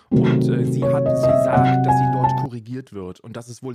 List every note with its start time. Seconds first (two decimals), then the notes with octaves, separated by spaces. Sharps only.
0.11 C3 D#3 F#3 A3 C4
0.82 C#5
1.06 D#5
1.23 D#5
1.29 E5
1.53 C3 F#3 C4 F#5
1.88 G#5
2.24 A5